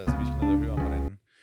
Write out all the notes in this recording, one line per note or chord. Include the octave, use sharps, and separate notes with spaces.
C#2 C#3 B3
D4
C#2 C#3